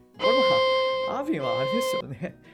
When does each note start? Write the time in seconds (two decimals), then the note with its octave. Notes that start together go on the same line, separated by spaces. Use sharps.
0.20 C5
1.41 C5